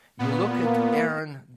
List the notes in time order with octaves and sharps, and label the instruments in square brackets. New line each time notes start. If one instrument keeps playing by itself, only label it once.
[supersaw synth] A#2 B3
[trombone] A#3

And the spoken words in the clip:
you look at Aaron,